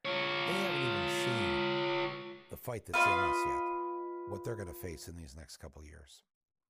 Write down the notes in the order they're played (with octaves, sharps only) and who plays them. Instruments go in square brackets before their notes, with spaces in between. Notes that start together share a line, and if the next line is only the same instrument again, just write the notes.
[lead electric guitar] F4 C#5
[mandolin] F4 B4 D#5 F5